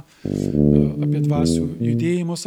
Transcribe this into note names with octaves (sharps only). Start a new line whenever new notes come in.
G1
D2
D3
E2
A#2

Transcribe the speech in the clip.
e, apie dvasių judėjimus,